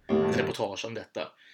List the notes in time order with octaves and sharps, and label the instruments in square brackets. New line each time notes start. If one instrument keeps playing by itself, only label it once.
[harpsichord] D#2 [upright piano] A2
[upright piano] G2
A2